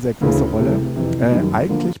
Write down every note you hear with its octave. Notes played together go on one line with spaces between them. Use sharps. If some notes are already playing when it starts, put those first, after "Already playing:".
D2 C#3 E3
C3 E3 A3
F2 C3 E3
F#2 D#3 G3
D3 F3 A#3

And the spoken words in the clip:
sehr große Rolle. Äh, eigentlich